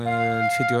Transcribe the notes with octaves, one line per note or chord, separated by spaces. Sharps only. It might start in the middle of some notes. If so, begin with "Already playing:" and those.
F5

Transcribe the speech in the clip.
el sitio